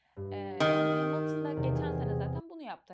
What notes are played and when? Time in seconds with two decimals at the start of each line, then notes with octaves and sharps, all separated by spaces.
0.16 G2
0.60 D#3
1.56 E2 C3
1.75 G#4